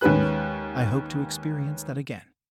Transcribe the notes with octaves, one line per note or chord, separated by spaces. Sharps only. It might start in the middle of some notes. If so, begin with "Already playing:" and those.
D#2 G#3 C#4 B4 F#6